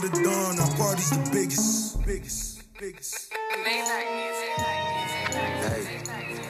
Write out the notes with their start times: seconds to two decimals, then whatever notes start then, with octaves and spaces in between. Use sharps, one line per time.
0.13 F4
0.60 D3
1.12 C#4
1.58 A3
1.95 E1
3.31 A4
3.64 A#3
4.03 A#4 E5
4.47 D#5 A#5
4.96 F#5
5.29 C4 D4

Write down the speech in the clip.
the dawn, our party's the biggest. Biggest, biggest. Maybach music. Maybach music. Hey.